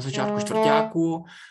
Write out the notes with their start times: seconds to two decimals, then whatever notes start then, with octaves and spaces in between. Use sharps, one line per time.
0.14 G#3
0.52 A3